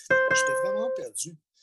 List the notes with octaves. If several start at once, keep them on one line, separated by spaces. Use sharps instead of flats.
C5
C5